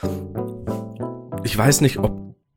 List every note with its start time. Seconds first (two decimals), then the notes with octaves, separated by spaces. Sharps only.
0.03 F#2 D3 G3
0.35 A2 F#3 B3
0.67 A2 G3 C4 E4
1.00 B2 A3 C4 E4
1.32 G2 E3 B3 E4
1.65 D3 G3 B3 D4
1.97 G2 E3 G3